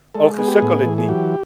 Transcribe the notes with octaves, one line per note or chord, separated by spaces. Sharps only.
G#3 A4
B3 G#4
G4
A2 G#4
E3
G#4
F#3 G4